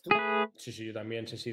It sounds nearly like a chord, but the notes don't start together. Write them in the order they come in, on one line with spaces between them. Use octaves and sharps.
G#4 A3 B4